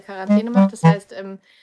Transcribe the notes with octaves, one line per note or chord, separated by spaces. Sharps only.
G#3
G3
E3